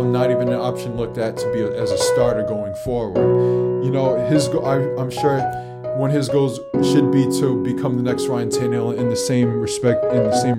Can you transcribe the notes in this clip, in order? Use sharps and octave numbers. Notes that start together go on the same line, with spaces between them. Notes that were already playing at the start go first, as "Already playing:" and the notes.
Already playing: B2 F#3 B3
D#5
C#5
B4
B4
C#5
B4
C#5
D#5
B2 F#3 B3 C#5
D#5
C#5
B4
G#5
F#5
D#5
C#5
C#3 F#3 B3
G#4
G#4
B4
G#4
D#5
G#4
B4
C#5
D#5
B2 B3 F#5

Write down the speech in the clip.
not even an option looked at to be a, as a starter going forward. You know, his I, I'm sure one of his goals should be to become the next Ryan Tannehill in the same respect, in the same